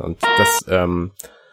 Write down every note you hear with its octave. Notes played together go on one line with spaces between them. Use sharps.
A#4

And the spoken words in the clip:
Und das, ähm,